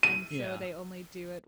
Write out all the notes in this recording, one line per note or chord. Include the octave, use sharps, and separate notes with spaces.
D#7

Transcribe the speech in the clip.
and so Yeah. they only do it